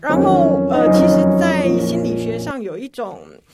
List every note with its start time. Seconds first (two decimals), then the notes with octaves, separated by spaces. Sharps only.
0.09 F2 D#3 F#3 C#4
0.75 D#4
0.86 F2 D#3 F#3 C#4
1.64 A#1 A#2 F3